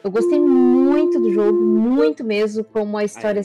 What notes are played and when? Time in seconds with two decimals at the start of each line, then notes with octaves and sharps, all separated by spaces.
0.18 F4
1.43 F4
1.97 A#4